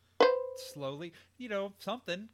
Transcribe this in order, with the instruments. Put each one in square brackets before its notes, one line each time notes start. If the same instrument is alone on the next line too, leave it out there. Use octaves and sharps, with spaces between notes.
[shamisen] B4 C5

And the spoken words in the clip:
slowly. You know, something.